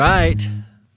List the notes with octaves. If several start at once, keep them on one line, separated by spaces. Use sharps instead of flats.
B2
A#2
G#2
F2
G#2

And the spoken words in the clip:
Right.